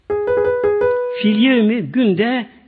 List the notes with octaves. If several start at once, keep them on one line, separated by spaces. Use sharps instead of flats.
G#4
B4
G#4
B4
G#4
B4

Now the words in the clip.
Fil yevmi günde